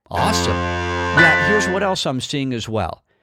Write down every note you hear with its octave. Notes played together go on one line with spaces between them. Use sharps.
F2
F#6 A6 B6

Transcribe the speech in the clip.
Awesome. Yeah, here's what else I'm seeing as well.